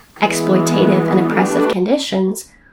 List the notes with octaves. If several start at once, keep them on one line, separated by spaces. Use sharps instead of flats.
E3 G#3 B3
A3 D4 G4 B4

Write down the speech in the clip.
exploitative, and oppressive conditions,